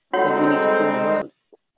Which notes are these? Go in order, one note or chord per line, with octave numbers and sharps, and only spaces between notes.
G3 G#3 C4 D#4 F#4 A4 C#5 F#5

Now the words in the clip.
that we need to see in the world.